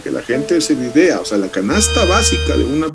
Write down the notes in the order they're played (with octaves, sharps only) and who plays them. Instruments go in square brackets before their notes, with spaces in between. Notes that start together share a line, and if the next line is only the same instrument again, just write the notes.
[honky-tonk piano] A3
[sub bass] D#2 [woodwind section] A#4 [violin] D#6 G6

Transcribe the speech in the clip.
que la gente se dé idea, o sea, la canasta básica de una